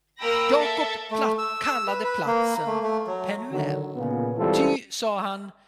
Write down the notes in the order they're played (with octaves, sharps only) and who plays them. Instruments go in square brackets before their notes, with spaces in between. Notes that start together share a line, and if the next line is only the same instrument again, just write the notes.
[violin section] A#3 A#4 G5 B5 E6 A#6
A4 E5 A5
[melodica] A3
E6
E6
B4
B4
A#3
A3
A3
F#3
[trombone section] D3 D#3 F#3
A#2 C#3 B3
E3 G3 G#3 C4 F4 A4